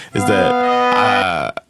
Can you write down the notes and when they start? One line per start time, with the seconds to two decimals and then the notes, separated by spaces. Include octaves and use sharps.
0.14 B3 F5
0.63 D#5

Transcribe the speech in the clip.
Is that I